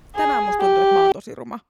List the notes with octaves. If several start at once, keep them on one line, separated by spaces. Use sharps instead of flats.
G#4
G4